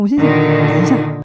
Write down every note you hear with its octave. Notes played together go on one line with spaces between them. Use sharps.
A#2 D3 D#3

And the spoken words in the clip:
我心想，等一下，